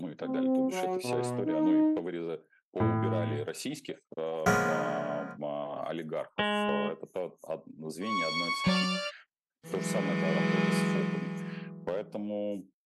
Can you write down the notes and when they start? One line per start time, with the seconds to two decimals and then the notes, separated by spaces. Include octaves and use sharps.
0.24 C4
0.71 F#3
1.04 B2
1.45 D#4
2.80 A2
4.46 C#3 F3 G#3 A#3 B3
6.39 G#3
8.06 C#6
8.67 F#3 D5 F6
9.68 E3 F#3 G#3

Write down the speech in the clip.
ну и так далее. То бишь, это вся история, ну и повырезали, поубирали российских э, э, олигархов. Это то, звенья одной цепи. То же самое это работа с ФОПами. Поэтому